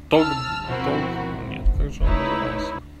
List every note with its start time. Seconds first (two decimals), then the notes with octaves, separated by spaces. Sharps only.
0.17 A5 E6 F6
0.66 B2 F3 C4 E4 F#4 A#4
1.31 G#1
2.02 A3 D#4 E4 B4 C#5